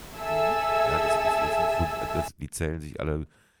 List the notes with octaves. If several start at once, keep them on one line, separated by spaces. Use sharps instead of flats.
G#4 A4 E5 G#5 E6